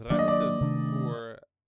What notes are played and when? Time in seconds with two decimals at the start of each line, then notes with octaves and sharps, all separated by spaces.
0.10 D#3 F#3 A#3 D4 D5
0.19 D#5
0.28 D5
0.61 C3 D#3 A3 D4